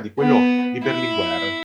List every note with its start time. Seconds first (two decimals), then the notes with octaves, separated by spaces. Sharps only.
0.19 B3
0.83 E4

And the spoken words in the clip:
di quello di Berlinguer,